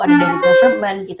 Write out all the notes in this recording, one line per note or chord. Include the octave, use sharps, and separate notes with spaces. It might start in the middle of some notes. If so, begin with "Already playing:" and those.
D4
C#4
F#4
C5